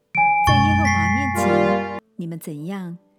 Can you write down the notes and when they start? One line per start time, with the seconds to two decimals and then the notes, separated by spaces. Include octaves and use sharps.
0.15 G#5 D7
0.47 F#2 B2 G#3 C#6 A6
0.85 B6 C7
1.35 G3 A#3 F4